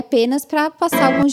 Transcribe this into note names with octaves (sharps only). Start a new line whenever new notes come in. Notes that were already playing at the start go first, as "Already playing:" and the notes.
F3 A#3 C#4 E4 C5 E5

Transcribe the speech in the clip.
apenas para passar alguns